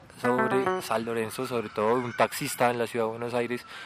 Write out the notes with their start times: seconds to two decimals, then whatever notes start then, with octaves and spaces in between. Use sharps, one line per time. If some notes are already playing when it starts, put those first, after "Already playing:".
0.24 B3
0.38 A3
0.51 G3
0.66 F#3